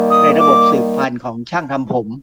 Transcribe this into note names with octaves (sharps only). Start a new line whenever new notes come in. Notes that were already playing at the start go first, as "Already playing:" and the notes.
Already playing: D#3 G3 A#3
D#6
D6